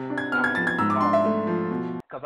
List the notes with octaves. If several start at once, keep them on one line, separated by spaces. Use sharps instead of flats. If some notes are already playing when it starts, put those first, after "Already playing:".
Already playing: C3
D4
G#6
B3 F6
G#6
F3 A6
G#6
G#2 E6
D6
D4 C6
E5
A3
F3
B2